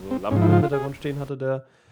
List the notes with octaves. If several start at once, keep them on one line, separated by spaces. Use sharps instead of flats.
C4
G#2 C#4
F3
E4
F4
F4
G#4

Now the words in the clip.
so Lampen im Hintergrund stehen hatte, der